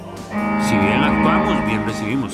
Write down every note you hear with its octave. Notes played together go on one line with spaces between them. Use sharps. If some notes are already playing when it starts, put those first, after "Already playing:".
D#2 G#3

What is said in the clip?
Si bien actuamos, bien recibimos.